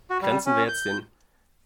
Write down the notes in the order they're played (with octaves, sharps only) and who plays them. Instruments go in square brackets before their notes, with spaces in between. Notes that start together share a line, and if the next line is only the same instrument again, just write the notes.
[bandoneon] F#4
G3
C#4
G6